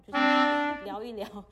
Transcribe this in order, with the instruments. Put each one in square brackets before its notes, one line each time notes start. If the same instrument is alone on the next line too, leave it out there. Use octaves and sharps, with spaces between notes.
[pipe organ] C4 [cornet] D4